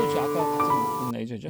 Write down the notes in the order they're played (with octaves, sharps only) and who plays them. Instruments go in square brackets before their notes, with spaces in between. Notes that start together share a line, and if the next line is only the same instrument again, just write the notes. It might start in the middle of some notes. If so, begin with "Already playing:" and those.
Already playing: [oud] D3 [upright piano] B5
[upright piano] A5
D6
B5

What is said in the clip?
그렇죠. 아까 같은 맥락이죠.